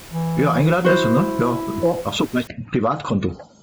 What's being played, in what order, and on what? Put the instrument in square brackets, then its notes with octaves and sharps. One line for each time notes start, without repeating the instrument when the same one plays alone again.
[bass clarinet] E3
[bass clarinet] E4 [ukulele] F#4 C5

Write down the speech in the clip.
Ja, eingeladen ist sie, ne? Ja. ja. Ach so, vielleicht ein Privatkonto.